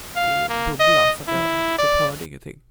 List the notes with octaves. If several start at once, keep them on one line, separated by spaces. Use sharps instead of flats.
F5
A#3
D#5
E4
D5